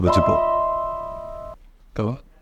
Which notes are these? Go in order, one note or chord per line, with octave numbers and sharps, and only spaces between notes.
D#5 E5 B5 C6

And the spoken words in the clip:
בציפור. טוב.